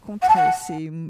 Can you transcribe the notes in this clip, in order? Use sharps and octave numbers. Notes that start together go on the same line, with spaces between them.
F#5
A5
F#5